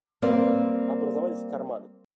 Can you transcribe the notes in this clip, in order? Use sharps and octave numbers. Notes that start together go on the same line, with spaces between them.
G3 A#3 C4 A#4 B4 D5